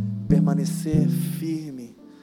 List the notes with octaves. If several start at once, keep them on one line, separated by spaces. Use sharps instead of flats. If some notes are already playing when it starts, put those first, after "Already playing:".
Already playing: A2 G3
E3 G3 D4
D3 F3 B3